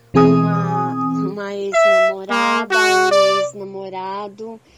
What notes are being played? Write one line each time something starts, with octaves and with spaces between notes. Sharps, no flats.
B2 E3 C4 G#4 G#5 D#6
E5
A#3
F#4
D5